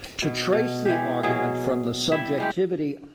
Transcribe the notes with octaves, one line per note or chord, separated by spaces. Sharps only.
B2
B2
E3 G#3 G4
B2 F#3 G#4
G3 E4 E5
G3 G#3 G4